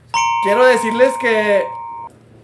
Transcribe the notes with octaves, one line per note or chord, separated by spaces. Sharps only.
A#5 C6 C#7 D7